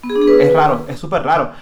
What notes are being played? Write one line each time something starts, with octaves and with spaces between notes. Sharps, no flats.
B3
G#4
D4
G#4
B4